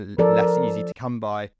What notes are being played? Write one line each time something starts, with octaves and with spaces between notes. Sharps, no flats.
F3 A4 A#4 D5